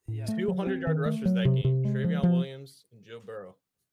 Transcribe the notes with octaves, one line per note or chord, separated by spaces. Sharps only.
A2
A3
F#3
C4
D#3
A3
F#3
C3
C3
G#3
F3
F3